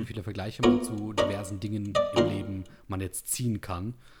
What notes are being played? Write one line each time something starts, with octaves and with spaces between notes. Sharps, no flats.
A#3 B3 E4 F4 A#4 C#5
D4 A#4 C#5 D#5 A#5 B5
D5 D#5
A#2 D#3 A#4 C6